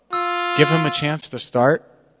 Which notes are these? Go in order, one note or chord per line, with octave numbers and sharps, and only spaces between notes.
F4 E6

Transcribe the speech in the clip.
give him a chance to start